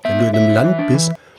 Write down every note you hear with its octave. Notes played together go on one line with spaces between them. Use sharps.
B3 E5
D3
D3 E5
D3
E3
D4
E3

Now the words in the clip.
Wenn du in einem Land bist,